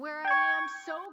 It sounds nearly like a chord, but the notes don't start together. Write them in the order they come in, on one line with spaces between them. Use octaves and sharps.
G5 G#6 C#6